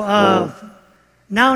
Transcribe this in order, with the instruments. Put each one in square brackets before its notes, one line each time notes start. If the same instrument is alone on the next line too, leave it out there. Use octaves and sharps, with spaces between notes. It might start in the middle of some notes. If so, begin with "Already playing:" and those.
[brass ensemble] G#2 F3 A#3